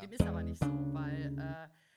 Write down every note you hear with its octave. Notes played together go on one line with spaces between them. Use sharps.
E2 G#3
D2 C#3 D4